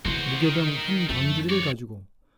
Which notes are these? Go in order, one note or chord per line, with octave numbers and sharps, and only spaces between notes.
C#3 E3 F#4 C5
D#3
F#2 F3 A3 A4
C#5 D5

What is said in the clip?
무교병 한 광주리를 가지고